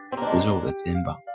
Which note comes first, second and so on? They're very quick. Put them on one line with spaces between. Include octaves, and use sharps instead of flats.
C4 A#3 D4 G#3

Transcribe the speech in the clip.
扶着我的肩膀，